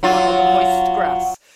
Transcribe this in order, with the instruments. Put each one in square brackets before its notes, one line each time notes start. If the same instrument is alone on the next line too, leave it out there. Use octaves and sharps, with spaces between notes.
[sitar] F#3 F4